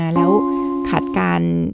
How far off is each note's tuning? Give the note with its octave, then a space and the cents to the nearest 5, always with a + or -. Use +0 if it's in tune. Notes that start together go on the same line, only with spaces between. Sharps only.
C#4 +15 F4 +10 C6 +0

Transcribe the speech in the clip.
แล้วขาดการ